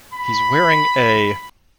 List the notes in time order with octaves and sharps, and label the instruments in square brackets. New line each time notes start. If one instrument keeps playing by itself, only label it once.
[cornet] B5